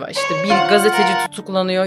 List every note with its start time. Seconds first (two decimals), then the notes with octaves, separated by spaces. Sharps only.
0.15 C#5
0.50 F4 F#5
0.92 A#4 F#5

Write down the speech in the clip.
var. İşte bir gazeteci tutuklanıyor,